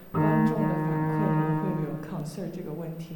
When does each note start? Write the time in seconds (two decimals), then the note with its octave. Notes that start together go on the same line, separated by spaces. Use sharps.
0.13 D#3
0.58 D#3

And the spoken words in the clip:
观众的反馈，你们会不会有 concern 这个问题？